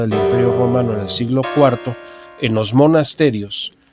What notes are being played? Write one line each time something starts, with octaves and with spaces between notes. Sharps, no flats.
F#2 C3 G3 B3 A4 D5
D4 D#4 F4 C5 C#5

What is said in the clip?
del Imperio Romano en el siglo IV, en los monasterios.